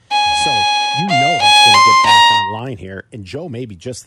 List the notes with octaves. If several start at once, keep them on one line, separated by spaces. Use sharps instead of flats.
G#5
F5
G#5
C6
A#5